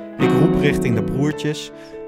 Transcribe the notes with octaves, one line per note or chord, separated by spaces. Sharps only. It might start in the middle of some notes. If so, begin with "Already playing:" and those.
D#2 D#3 F#3 C4 F#4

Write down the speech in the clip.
Ik roep richting de broertjes